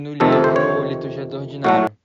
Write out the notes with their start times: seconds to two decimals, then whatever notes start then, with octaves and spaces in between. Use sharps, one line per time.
0.20 F2 C3 D#3 A3 A4
0.32 A4
0.44 C5
0.56 C#5
1.64 A2 F#3 A3 F#4